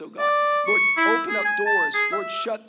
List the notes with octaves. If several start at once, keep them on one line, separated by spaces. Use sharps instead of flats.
D5
C#6
E4
G#4
G#5
A5
G#4
E5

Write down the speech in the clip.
oh God. Lord, open up doors. Lord, shut